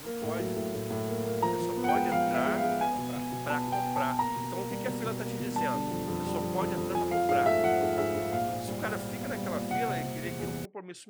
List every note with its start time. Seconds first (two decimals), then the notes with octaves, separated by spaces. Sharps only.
0.05 A#3
0.22 A2
0.39 F#3
0.56 A2
0.74 A2
0.90 A2
1.08 A#3
1.25 A#3
1.42 F3 A#5
1.60 F3
1.77 B3
1.84 F#5
1.89 G5
1.94 G#3
2.12 F3 F5
2.29 B3
2.34 E5
2.46 G#3
2.58 F5
2.63 G#3
2.80 B3 G#5
2.98 B2
3.15 B2
3.32 B2
3.50 B3 A5
3.67 B2
3.72 G5
3.84 B3
3.96 A5
4.01 B3
4.19 A#3 A#5
4.36 B2
4.53 A#3
4.70 G3
4.88 B2
5.04 B2
5.22 A#3
5.40 B2
5.56 G3 A5
5.74 D3
5.91 F2
6.08 F2
6.25 G3
6.43 F2
6.60 F2
6.77 F2
6.95 F3 G#5
7.11 F3 F5
7.29 G#2 F5
7.46 A3 E5
7.64 F3 F#5
7.81 G#2
7.98 G#2 E5
8.15 G#2
8.32 A#2 F5
8.49 A#2
8.67 G3
8.84 G3
9.01 A#2
9.19 B3
9.36 G3
9.53 A#2
9.70 C3 F#5
9.87 C3
10.04 C3
10.22 E2
10.39 E2